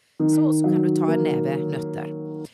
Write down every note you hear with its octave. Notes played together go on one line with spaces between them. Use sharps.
D#3
F#3
A#3